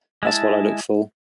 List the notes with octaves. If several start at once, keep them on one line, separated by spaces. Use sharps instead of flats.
G#3 E4 A5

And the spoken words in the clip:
That's what I look for.